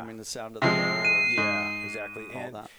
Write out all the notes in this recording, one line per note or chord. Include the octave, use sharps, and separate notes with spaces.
C3 F3 G#3 C7
D#7
G#2